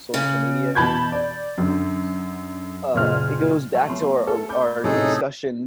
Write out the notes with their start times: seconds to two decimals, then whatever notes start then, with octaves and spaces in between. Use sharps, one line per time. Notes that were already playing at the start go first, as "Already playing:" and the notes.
0.14 C#3
0.75 B2 E3 A5 B5 G6 G#6
1.12 D5
1.58 F#2 D3
2.94 F#1 A#2 F6
3.75 A3
3.90 F#3 B3 C6
4.27 A4
4.49 B5 D6 G6
4.84 A2 C3 A3 C#4 D#4 G#4 A4